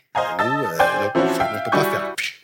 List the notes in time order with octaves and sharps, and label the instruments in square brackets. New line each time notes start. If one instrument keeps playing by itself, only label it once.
[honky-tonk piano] C5 D#5 F5 G#5 A#5
D#5 A5 E6 A6
C5 D5 G5 G#5 G6
E3 F3 C4 C#4 E4 F#4
E5 F5 G5
G3 E4 F#4 G#5 C#6 G6